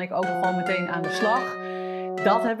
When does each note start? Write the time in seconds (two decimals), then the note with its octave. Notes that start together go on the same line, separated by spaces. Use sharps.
0.22 F3 F#5
0.44 F#5
0.55 F3
0.66 F5
0.88 F#3
1.04 D5
1.14 C#5
1.20 D5
1.36 D#5
1.53 F#3
2.17 E5